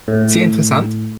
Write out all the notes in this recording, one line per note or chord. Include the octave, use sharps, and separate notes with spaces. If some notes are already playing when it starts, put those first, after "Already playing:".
A2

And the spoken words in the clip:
sehr interessant,